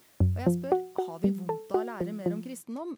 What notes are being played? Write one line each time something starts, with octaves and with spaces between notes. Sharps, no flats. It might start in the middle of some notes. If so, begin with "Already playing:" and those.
F#2
F3
F#4
F#4
G3
A4
F#4
F3
F3